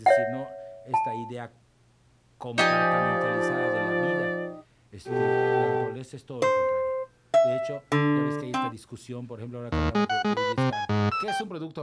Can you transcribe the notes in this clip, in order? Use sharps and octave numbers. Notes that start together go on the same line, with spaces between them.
C#5 E5 F#5
A5
F3 D#4 G4 D5 G#5
B2 G4 A4
C5
E5
D3
C4
D#2
G#3
F#5
G#3
B4
C3
G#5
G#2
E6
G5